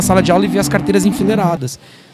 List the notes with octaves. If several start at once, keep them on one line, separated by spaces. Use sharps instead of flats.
E2 B2 G3 B3
A3 C#4
B3 D4
B3 D4
D2 C#3
A3
B3
D2 D3 A3 C#4
E3 G3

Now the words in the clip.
sala de aula e ver as carteiras enfileiradas.